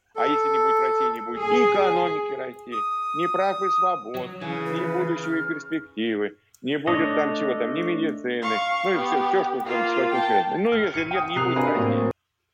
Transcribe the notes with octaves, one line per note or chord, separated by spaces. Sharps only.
A4
G#4
D#6
F#3
C#3 E3
B4
F6
A3 D4 C#5 D#5
F5 C#6
B3 G4
A#3 F4
G5 A5
F6
C#7 D#7
G5 D#6
C3 A#4 D#6 F#6 C7 F7
D4 F#4 A#4 B4 F5 G#5
A2 F#3 A#3 C4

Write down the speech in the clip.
А если не будет России, не будет ни экономики России, ни прав и свобод, ни будущего и перспективы, не будет там чего там, ни медицины, ну и все, все что там с человеком связано. Ну, если нет, не будет России.